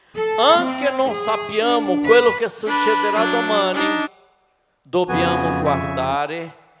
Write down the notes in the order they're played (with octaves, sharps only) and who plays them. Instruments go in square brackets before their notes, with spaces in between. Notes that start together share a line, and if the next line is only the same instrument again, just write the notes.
[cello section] A4
C4
G#4
D4
B4
[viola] D4 B4
F#3 D4
D4 D#4
[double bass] F2 C#3 [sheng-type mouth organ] B3 F#4 G#5
[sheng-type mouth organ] E5 G#5 C#6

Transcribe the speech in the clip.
Anche non sappiamo quello che succederà domani, dobbiamo guardare